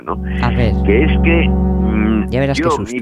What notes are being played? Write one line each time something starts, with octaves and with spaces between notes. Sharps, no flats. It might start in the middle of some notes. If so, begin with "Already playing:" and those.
C#2 F#3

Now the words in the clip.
¿no? A ver. Que es que Ya verás qué yo, mi